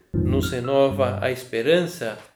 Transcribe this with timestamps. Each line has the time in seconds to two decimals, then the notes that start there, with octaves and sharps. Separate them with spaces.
0.14 A1 F2 G#2 C3 D#3 F3
0.43 F6
0.64 E6
0.91 G2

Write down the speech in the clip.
nos renova a esperança,